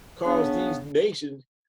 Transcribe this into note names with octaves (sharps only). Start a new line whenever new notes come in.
C#3 B3 D4